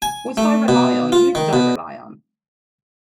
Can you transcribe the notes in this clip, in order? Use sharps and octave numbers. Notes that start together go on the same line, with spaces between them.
G#5
A3
B2
F4
D#3
B2